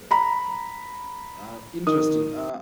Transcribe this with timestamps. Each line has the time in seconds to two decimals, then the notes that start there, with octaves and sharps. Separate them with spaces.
0.11 A#5 B5
1.87 D#3 D#6